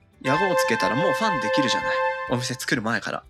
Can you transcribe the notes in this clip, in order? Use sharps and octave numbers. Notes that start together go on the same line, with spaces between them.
C5 A5